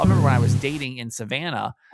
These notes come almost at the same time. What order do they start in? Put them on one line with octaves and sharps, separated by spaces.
F#3 G#2 B3 C#3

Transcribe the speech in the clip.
I remember when I was dating in Savannah,